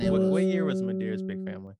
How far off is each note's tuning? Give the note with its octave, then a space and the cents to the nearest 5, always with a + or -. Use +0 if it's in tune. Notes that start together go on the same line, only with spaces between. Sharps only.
F#3 +40